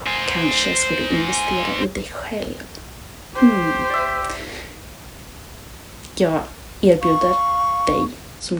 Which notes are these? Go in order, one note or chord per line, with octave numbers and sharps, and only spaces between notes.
C5 G#5
G4 C5
D5 E5
F5 C#6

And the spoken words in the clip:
kanske ska du investera i dig själv. Hmm. Jag erbjuder dig som